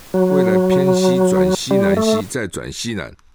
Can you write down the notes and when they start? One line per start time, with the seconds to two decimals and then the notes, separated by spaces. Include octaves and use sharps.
0.14 F#3
1.71 G3
1.97 A3